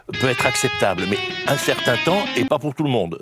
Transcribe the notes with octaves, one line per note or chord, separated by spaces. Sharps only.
G#4
G4
G#4
G4
F#4
F#4
E4
F4
E4
D#4
C#4
C4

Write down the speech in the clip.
peut être acceptable. Mais un certain temps et pas pour tout le monde.